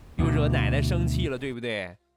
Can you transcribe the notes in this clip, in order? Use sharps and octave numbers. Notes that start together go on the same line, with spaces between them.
D2 B2